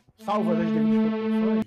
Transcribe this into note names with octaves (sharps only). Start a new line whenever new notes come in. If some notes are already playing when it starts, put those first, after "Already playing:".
A3
A3
A3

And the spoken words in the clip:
Salvas as devidas proporções.